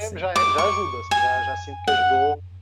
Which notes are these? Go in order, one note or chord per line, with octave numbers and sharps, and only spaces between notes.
D6
C#6
G#5
F#5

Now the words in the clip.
Sim. já, é- já ajuda, assim, já, já sinto que ajudou.